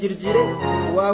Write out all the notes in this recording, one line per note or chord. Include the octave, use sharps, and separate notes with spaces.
E2 C3 E3 B5
F#2 C#3 F3 G#3 A#5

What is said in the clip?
jirjiire waa